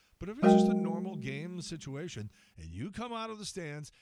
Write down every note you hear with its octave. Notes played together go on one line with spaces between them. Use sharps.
F#3 G#3 F#4 A#4 D#5 G5